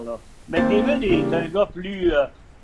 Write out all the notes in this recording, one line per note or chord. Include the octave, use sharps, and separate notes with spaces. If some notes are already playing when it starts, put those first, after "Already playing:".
G#1 D#2 A#3 C4 C5 A6
C#3 E3 G3 A#3 D4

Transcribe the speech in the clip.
Là. McDavid est un gars plus